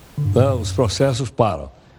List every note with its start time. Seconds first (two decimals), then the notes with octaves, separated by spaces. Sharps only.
0.18 D3
0.25 G2
0.33 G#2
0.40 A2
0.48 F#2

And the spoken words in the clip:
né, os processos param.